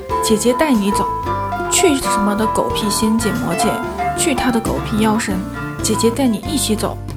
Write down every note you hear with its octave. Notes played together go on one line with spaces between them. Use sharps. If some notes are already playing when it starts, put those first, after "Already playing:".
Already playing: C5
E3
E2
E3
G2 D5
F5
E3
F5
G2 D5
E3
E2
D3 F3
E5
E2 F5
D3 F3 F5
F2 G5
D3 F3
F2
D3 F3
A2